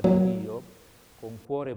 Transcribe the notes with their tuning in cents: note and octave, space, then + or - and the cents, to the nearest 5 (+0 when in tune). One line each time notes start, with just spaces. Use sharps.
F#3 +0 A#3 +0